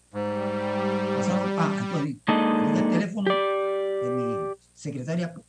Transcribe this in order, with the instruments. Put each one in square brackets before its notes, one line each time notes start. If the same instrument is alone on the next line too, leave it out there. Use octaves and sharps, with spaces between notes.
[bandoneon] G#2 [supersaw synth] G3
[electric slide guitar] G#3 A#3 D4 D#4 A4 D#5
G4 D5